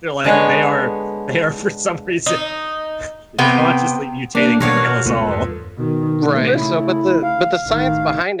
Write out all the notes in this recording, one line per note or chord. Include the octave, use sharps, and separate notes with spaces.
D3 G#3 B3 C#5
D#4
C3 B3 G5
A#3 D4
B2 G3 B3 A#4 C#5 F5
F#4 F6
C#2 A3 B3 F4 A4 B4
E2 G2
B2 D#3
C#3 A3
E4
F5
A1 D#3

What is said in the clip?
they're like they are they are for some reason consciously mutating to kill us all. Right. So, but the but the science behind